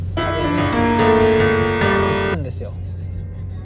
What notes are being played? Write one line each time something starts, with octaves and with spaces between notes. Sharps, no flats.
C#2 E4
E4
D4
C#2
A#3
C#2 A3
C#2
C#2 G3